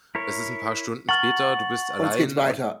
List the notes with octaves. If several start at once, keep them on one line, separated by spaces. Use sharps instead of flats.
E4 A#4 C#5
F#5 A#5 C#6 F6 A6 F#7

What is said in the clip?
es ist ein paar Stunden später, du bist allein, weiter.